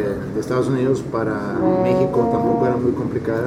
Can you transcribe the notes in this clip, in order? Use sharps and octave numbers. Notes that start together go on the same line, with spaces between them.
F#3
A#3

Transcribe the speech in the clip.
de Estados Unidos para México tampoco era muy complicada.